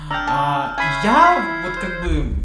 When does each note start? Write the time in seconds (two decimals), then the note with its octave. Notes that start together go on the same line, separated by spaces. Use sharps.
0.11 D4 G5 A#5 E6 F6 G6
0.27 A5
0.78 C#4 E5 G#5 B5 G#6 C7
1.24 E4 B5
1.77 C5